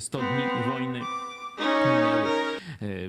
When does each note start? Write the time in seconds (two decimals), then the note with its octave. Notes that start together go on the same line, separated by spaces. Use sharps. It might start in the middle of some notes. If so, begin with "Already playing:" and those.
0.17 B3 C4
1.01 D6
1.57 C#4 D#4
2.25 A#4